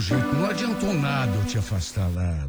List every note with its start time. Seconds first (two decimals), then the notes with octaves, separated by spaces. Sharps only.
0.11 G3 B3 D4 F#6